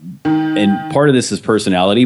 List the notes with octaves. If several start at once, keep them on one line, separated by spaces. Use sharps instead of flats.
D#3